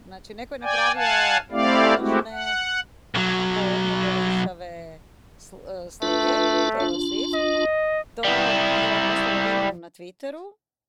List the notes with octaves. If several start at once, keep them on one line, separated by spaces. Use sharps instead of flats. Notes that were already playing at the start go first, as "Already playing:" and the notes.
D5 G5 G#5
F5 F#5 G#5 A5
A3 C4 E4 G4 D5 F5
G#3 A3 C4 E4 F#4 G4
F#5
B1 F#3
A3 D4 F4 B4
D4 F4
D#5
G3 E4